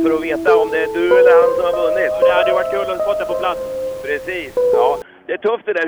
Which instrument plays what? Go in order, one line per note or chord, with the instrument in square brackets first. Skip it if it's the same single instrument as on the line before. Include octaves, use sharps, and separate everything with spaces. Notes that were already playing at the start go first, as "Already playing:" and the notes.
Already playing: [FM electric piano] E4
A4
B4
C5
D#5
C5
D#5
E5
D#5
C5
B4
A4